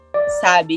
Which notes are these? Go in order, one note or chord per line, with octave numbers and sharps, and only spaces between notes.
D5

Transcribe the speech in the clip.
sabe?